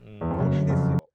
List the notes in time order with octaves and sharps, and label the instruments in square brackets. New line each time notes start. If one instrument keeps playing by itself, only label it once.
[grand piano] E2
F2
[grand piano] F#2 [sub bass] C3
[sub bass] C#3
D3
[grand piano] F2 [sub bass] C#3